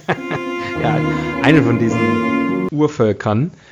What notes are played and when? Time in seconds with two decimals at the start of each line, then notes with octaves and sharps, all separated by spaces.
0.16 C4 F4
0.46 C4
0.75 D#2
1.04 B3
1.33 C#4
1.62 E3
1.91 A#3 F4
2.19 C#4
2.48 F#3